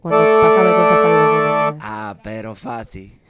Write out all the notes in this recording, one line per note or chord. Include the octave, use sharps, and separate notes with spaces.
A3 A4 D5